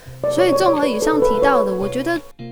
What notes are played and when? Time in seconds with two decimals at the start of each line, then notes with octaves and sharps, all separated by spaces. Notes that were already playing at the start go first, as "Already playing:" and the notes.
0.24 D5
0.38 C#5
0.53 C#5
0.61 D5
0.68 C#5
0.83 B4
1.02 A4
1.22 B4
1.42 C#5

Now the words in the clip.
所以综合以上提到的，我觉得。